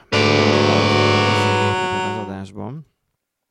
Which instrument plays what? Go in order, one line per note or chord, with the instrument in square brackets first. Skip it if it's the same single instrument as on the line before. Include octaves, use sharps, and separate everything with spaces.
[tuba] D2 [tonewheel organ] G#2 [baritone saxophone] D3 [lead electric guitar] B4 D5
[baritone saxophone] F#3